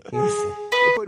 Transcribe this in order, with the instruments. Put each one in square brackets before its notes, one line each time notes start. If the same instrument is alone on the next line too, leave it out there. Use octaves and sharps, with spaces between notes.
[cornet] G#4
[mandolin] B4 D#5